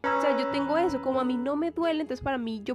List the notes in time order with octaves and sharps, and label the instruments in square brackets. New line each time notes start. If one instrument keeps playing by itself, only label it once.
[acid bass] C#4 [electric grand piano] B4 A#5 E6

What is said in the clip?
o sea, yo tengo eso, como a mí no me duele, entonces para mí yo